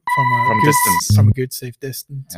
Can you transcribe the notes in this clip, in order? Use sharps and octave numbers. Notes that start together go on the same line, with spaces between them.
B5
G#2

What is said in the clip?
from, a From good, distance. from a good safe distance.